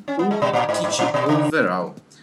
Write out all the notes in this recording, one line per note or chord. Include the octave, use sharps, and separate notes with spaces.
C#4
B3
G#3
B2
A#2
G#2
G#2
A#2
B2
C#3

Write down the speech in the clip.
o kit overall.